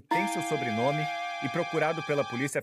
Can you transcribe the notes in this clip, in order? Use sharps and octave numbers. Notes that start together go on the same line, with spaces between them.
E4 F5 G5 G#5 D6